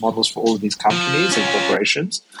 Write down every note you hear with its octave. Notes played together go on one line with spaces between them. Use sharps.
F3
C#4 F4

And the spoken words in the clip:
models for all of these companies and corporations.